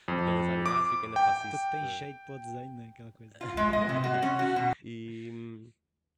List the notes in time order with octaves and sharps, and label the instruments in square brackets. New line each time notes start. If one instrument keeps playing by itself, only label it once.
[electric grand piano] F2
D6
G5
[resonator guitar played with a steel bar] F4
G#3
D#5
C3
F#4
C#4
F#4
B2